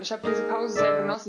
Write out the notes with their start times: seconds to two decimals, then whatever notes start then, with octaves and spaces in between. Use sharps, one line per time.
0.23 A#3 D#4 G#4 A#4
0.75 D3 A4 D5 E5